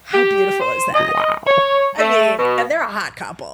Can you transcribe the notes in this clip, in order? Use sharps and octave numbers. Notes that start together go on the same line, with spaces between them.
G4
C5
D#5
C#5
A3
B2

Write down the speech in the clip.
How beautiful is that? Wow. I mean, and they're a hot couple.